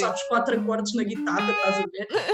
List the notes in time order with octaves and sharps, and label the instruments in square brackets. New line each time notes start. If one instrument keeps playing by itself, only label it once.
[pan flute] C#5
G#3
D4
[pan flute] G#3 [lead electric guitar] G#4
[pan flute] D5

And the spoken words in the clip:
sabes quatro acordes na guitarra, estás a ver?